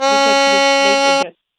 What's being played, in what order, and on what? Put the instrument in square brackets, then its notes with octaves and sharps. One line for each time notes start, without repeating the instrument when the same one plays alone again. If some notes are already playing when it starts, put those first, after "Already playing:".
[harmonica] C#4